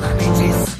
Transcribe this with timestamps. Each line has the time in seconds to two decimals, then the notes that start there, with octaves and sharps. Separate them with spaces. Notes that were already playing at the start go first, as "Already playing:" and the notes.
Already playing: A1 G2
0.21 F3